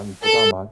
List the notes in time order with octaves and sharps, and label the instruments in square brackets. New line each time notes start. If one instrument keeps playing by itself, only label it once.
[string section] A4